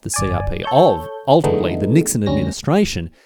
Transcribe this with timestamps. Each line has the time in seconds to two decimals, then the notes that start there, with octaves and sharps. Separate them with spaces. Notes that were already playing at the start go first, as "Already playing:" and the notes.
0.14 G1 D5 G#5
0.64 A4 C#5 G6
1.44 D3 E3 G#3 A3 B3 D#4
2.26 D2 G3 C#4 A#6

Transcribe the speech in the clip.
the CRP, of ultimately the Nixon administration